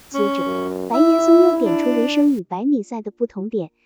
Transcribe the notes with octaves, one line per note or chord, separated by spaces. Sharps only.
C#4
F#2
E4 E5
D4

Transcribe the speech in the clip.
接着。白岩松又点出人生与百米赛的不同点，